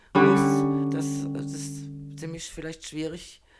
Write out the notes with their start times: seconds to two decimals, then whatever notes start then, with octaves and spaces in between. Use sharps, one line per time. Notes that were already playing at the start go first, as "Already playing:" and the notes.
0.15 D3 G3 C#4